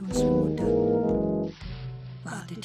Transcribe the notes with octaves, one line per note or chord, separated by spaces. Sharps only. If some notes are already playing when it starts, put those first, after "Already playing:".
D#2 D#3 G#3 B3 B4
G#2 E3 G#3 A#3 A#4
F#2 E3 G#3